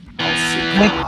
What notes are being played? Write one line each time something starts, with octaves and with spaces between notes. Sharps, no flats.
E3 B3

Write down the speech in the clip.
Ah, o cigarro.